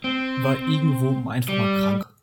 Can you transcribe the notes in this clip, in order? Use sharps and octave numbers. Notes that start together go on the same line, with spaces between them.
C4
G3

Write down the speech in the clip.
war irgendwo einfach mal krank.